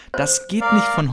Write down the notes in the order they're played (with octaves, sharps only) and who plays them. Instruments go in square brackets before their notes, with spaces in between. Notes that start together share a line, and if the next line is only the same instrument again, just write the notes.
[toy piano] C5
[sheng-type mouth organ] A#4 D5 F5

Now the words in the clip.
Das geht nicht von